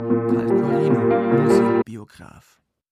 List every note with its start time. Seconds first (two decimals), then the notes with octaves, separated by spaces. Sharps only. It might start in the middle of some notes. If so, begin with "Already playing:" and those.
Already playing: A#2
0.10 A#2
0.30 A#2
0.50 G3
0.71 A#3
0.90 A#2
1.11 A#3
1.31 A#2
1.50 G3